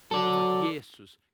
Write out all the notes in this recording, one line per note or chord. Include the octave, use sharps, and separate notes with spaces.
F#3 A4 D5